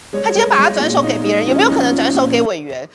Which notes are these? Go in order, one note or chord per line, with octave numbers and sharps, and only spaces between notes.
G#3 C#5
G#3
G#3
A#2
A#2 D#4
G#3 D#4
F3 C#4
F3 D#4
F3
A#2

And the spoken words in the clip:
他今天把它转手给别人，有没有可能转手给委员？